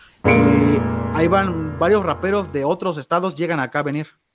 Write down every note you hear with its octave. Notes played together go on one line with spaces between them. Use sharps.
F1 A#2 G#3 A#3 C#7 D7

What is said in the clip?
Y ahí van varios raperos de otros estados, llegan acá a venir